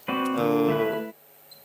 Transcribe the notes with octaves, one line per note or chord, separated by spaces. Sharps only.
C4 F#4 B4 D5
D3
A3 E4 B4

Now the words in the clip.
uh,